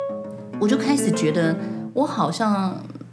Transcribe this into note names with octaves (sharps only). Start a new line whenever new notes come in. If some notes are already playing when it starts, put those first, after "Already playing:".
Already playing: C#5
G#2
G#2
G#2
B2
A3
B2
A3
A#3 C5
A2
G3
A2
D#2